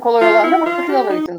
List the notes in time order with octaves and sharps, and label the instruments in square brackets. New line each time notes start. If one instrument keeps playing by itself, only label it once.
[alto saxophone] F4
E4
F4
G4
D#4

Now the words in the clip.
kolay olan da makineler için